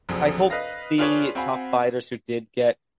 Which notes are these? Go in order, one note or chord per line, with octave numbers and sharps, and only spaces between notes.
F1 A#1 F2 F3 F#3 G#4
B4 D#5 F5 A#6
D4 F4 G#4 B4 C#5
C4 F#4 F5 G#5 B5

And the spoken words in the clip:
I hope the TUF fighters who did get